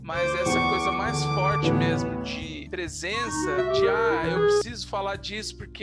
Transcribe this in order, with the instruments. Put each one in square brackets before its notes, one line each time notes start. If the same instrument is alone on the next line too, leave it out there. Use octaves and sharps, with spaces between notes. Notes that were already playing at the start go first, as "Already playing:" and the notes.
[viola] C5 D6
[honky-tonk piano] E2 [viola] C#6 D6
[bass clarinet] D3 [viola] D6
[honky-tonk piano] A1 E3 [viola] B3
[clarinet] C#6
D#4
F#4
E5
G4
A#4
A#4
E4
E3
G#4